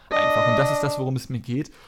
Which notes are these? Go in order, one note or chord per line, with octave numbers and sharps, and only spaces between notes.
D4 D#5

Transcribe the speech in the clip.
Einfach. Und das ist das, worum es mir geht.